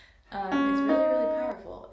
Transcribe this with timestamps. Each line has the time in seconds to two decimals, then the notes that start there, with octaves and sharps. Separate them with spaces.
0.52 C#4
0.89 D#4